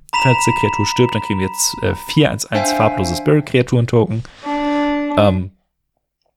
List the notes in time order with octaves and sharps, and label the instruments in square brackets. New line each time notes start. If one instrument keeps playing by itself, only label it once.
[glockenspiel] A#5 B5 B6 E7 F7
[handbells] D4 C5 E5 F5 G5 G#5
[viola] D4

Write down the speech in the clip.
Falls die Kreatur stirbt, dann kriegen wir jetzt äh, 4-1-1 farblose Spirit-Kreaturen-Token. Ähm,